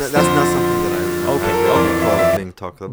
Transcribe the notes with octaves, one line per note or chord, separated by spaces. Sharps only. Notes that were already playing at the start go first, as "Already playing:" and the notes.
F2 D3 F3 C5
A4
A#4
C5
F2 E3 D5
E5
D5
E5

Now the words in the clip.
not, that's not something that I, uh, Okay, I re- okay, recall of okay. being talked about.